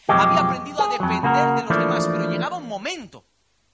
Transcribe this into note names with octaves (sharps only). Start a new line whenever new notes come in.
F2 B2 F3 F#3 G#3 G4
G#4
F2 F#3
C#3 A#3 F#4 A4 A#4
E3 F3 A3 A#3 D4